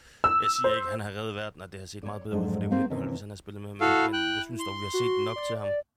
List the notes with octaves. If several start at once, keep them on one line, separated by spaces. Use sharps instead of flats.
E6
C5
C#5 D5
F2 G#2 F#3 G#3 D4
A#3 C4 G4 C5 F5
D#2 C3 E3 A#3 C4 C#4
E4 F#4 A4 F5
G5 F#6
C6
F#4
D5